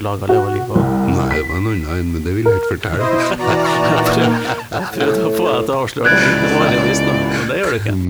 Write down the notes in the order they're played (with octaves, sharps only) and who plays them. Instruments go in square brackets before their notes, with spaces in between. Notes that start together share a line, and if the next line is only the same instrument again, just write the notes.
[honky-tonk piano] F#4
C2
B6
A#4
[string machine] B2 [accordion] E4 C5 D#5
[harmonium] E3 F#4 [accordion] D5 A#5
[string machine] A#2 A#3 D#4
[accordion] A#4
[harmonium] A2
[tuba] C#2 [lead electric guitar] E3 G#3 [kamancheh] D5 [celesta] F#6 G#6